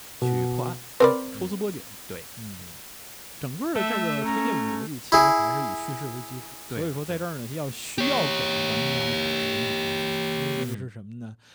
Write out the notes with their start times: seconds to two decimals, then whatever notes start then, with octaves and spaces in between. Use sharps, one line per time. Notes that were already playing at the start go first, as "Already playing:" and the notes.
0.22 B2
1.00 C4 A#4 B4 D5 B5
3.76 A3 A4 E5
4.25 C#4 A#5
5.12 E4 G#4
7.98 G4 C#5